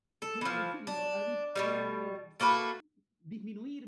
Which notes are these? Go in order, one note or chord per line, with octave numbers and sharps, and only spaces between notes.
A4
E3 F3
D4
B2 D3 G3
A3 A#3 F#4 B4